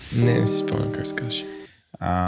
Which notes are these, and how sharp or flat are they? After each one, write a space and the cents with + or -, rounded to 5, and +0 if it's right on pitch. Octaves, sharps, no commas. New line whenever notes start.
D#3 +0 G3 +0